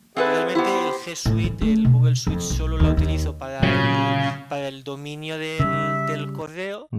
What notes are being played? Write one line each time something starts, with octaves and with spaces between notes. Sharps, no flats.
C4 G#4 A4 B4 E5 F#5
B3 E4 G4 C5
A2
E3
A3
B2
F2
B1
D#2
D#2
A#2 C#3 F#3
C#3 G3 E5